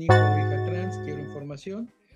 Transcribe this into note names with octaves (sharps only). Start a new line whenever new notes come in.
G#2 F#4 A6